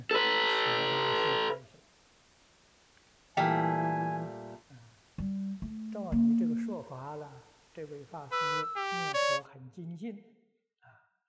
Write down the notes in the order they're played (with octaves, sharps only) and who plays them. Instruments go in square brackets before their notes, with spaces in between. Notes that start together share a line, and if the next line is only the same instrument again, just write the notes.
[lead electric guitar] A4 B4
[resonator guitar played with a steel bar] A#2 G3 A3 [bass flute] E3 [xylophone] G5 [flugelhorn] G#5
[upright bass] G3
A3
A#3
[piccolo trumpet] B4 [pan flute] E6
[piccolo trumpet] G4
[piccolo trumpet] C#5 [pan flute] D5